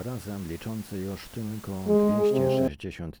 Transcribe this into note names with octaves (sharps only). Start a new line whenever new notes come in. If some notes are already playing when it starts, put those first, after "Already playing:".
G#3
C3